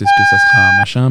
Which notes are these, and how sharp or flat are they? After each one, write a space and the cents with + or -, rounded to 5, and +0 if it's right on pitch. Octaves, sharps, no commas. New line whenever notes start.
G5 +45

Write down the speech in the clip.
Est-ce que ça sera machin?